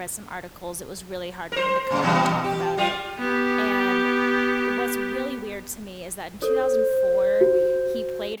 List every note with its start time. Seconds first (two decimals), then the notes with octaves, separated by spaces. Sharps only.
1.52 A#4 C5
1.91 A2 C#3
2.03 A#2 E3 G3
2.44 G4
2.77 G3 F4 G4
3.19 B3 G4
6.42 A4 A#4 C5 C#5
7.41 F#4